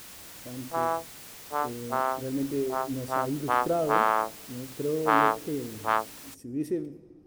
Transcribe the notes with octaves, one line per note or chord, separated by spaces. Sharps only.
E3
D3
C3
C3
C3
B2
A2
A2
A2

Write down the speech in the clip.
Sánchez. Eh, realmente nos ha ilustrado. ¿no? Creo yo que si hubiese,